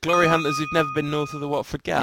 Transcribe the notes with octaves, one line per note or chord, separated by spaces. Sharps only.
D#6 D#7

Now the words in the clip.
Glory hunters who've never been north of the Watford Gap.